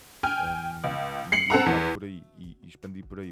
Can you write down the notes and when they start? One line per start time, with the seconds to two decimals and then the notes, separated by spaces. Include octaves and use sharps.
0.23 G5 G#5 F6
0.84 C#2
1.32 C7 C#7 F#7
1.50 C4 A4 F#5 A#5
1.66 E2